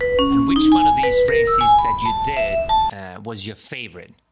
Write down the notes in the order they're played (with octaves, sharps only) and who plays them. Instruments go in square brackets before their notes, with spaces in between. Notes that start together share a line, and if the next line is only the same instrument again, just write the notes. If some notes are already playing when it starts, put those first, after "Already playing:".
[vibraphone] B4
C#4
D#4
G#5
B4
A#4
E6
G#5
B5
A5
E5
A5